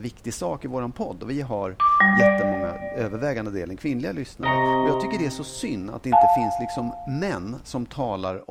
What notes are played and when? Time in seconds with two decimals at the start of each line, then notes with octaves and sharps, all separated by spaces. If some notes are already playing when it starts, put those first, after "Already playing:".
1.80 D6
2.00 G3
2.20 D5
4.43 C3 D#5 A#5 C#6
6.12 F5 G#5 A5